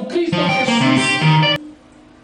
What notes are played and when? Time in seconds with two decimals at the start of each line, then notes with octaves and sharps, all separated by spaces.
0.33 F3
0.49 G5
0.68 A#3
0.81 C3
0.98 G4
1.21 D#3
1.43 D5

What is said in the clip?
Cristo Jesús